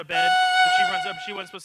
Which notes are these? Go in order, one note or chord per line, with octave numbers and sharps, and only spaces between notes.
F#5